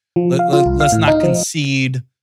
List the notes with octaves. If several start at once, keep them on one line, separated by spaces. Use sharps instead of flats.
F3
F5
F4
C2
F5
A2
D#4
F3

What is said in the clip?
let, let let's not concede.